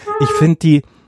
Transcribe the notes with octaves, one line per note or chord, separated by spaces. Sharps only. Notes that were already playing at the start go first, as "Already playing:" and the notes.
G#4
A4
G#4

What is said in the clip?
ich finde die,